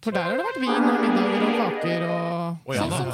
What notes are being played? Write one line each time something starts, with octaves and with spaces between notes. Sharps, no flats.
C5
A#3 B3 D4 G4 G#4
D#5